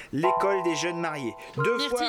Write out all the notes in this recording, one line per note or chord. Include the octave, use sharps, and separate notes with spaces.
B4 E5 G5 A5 B5 C6
A#4 C6 F6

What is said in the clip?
L'école des jeunes mariés. Deux Myrtille. fois